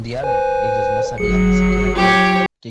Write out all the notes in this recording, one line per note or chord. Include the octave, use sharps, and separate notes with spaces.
B4 C5 G#5
G1 F#3 G#4 C#7
F4 G4 C#5